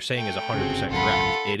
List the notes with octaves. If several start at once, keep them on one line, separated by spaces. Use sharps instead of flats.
A3 G5
G1 C#3 C4 F#4 G#4
G#1 C#2 F#2 F4 A4 F#5 B5